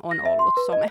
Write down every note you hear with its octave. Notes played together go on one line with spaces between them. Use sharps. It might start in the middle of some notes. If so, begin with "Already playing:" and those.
A#6
E5
C6
B4
D#5